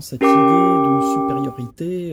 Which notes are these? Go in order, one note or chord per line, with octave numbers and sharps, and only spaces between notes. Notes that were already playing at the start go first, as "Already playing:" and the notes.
C#4 G4 A#4 G5 D6